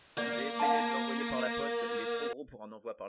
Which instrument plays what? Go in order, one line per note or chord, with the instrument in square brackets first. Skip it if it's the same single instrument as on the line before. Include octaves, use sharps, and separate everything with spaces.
[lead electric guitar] A#3 [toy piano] D5
[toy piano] F5 A5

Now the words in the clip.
j'ai essayé de l'envoyer par la poste, il est trop gros pour un envoi par